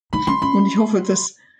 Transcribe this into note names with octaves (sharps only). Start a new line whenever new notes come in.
D#4 B5
C#4 C6
C#4 B5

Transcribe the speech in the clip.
Und ich hoffe, dass